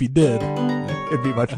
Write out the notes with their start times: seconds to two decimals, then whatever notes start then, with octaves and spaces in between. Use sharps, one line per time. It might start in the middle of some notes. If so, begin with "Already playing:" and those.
0.22 G3
0.40 D3
0.56 B3
0.69 A#5
0.88 C#5
1.07 A#4
1.24 E5